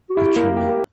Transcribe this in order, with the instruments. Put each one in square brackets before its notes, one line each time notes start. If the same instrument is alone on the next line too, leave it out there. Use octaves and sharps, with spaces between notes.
[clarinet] F#4
[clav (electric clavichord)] E4 [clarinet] G4
[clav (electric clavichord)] A#3
G4